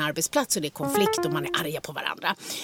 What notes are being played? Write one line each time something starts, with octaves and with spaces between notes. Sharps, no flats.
C#4
G#4
A4
F4